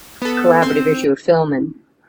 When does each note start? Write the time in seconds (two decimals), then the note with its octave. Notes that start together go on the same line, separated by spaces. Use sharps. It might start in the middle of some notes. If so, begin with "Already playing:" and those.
0.22 B3 A4
0.62 C4 C5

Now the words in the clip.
collaborative issue of film and